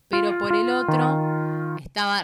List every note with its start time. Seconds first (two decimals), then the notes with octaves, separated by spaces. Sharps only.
0.13 F4
0.50 F4
0.88 D#3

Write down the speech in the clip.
pero por el otro estaba